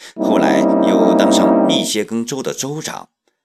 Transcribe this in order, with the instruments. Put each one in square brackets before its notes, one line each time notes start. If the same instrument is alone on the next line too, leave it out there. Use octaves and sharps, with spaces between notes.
[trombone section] G3 A#3 C4 C#4 D#4 E4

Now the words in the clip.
后来又当上密歇根州的州长。